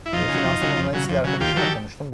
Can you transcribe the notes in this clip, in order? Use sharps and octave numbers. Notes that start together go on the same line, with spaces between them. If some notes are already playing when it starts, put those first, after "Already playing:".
E4
F2 D#4 F4
C#3
F#3
F2
C#3 F#3
F2
C#3 F#3
F2
C#3 F#3
D#2 F4 G4
D#3 F#3 G4 A4